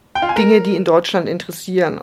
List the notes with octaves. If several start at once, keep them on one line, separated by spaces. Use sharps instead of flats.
G5
F4
G#5
A#4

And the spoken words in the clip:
Dinge, die in Deutschland interessieren.